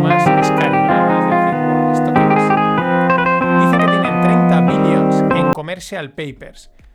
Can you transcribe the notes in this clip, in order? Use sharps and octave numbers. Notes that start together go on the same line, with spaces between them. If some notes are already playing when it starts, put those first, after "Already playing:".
Already playing: D3 F3
F4
D#3 G3 C4 G4
G4
G#4
B4
G4
F3 G#3 C4 F4
D#4
F4
D#3 B3
D#3 G#3 C4 G4
G4
G#4
G4
G#4
F3 C4 B4
C5
B4
C5
F3 C4 C5
D5
D#5
D5
F3 B3 D#5
D#3 G3 C4
D3 F3 C4 C5